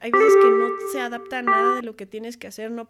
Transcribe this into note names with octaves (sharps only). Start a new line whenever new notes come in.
G4
A4
G4
G4